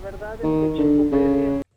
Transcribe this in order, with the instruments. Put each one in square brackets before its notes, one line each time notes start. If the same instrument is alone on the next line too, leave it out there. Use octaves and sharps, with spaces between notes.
[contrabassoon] D#3
D3
C#3